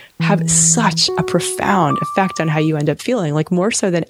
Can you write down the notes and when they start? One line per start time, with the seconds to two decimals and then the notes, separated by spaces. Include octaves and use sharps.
0.20 E3
1.08 F#4
1.90 D6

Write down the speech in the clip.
have such a profound effect on how you end up feeling like more so than